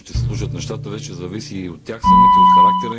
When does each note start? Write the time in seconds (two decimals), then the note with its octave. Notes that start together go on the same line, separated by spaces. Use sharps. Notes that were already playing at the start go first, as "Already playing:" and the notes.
0.14 A#2 D3
2.03 F#3 C4 B5